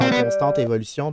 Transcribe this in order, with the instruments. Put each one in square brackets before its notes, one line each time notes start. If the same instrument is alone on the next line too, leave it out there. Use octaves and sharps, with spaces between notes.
[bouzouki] G3 [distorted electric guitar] C4
[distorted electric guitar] B3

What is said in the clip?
en constante évolution